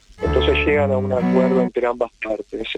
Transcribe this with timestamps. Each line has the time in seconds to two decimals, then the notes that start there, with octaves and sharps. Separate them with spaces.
0.20 D2 A4
0.71 G2
1.18 F#3 B3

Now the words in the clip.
Entonces llegan a un acuerdo entre ambas partes.